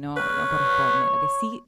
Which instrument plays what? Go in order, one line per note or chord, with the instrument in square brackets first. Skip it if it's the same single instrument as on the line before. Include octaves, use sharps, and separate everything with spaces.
[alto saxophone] B4 [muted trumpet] C#5